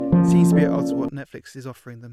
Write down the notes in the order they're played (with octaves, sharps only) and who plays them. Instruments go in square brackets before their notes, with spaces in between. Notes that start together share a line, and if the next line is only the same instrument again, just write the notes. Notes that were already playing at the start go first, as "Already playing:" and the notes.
Already playing: [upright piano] A#3 C#4 F4 D5
[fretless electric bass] F3 [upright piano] A#3
[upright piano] C#4 F4 A4 D5
A#3